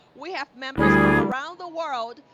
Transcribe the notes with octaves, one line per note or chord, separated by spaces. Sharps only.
D2 G3 E4 G#4 D5